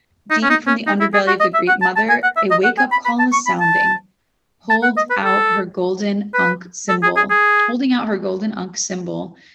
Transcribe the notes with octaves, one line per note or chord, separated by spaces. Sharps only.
D#4
C#4
D#4
C#4
D#4
E4
G#4
F#4
D#5
E5
F#5
A5
A5
G#5
F#5
E5
D#5
F#5
G#5
B5
B5
A5
C#6
B5
A5
A5
F#5
D#5
B4
A4
B4
A4
G#4
G#4
G#4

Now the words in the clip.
Deep from the underbelly of the Great Mother, a wake up call is sounding hold out her golden ankh symbol. Holding out her golden ankh symbol,